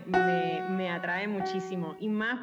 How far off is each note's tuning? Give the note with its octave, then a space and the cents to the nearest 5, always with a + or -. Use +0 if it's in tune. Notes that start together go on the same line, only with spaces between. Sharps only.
F#4 +0
F#4 +35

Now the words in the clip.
me, atrae muchísimo. Y más